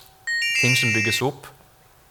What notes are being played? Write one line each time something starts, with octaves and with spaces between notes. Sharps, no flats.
A#6
D7 F7
C7 E7
D7 F7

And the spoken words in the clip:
ting som bygges opp,